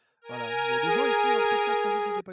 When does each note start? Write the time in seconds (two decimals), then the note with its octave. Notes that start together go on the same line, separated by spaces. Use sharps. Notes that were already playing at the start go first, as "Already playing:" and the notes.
0.22 A#4 G#5
0.86 G#4